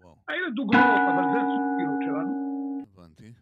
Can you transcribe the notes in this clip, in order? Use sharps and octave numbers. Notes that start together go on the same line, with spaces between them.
C#4 D4 A#4 F#5 G#5 B5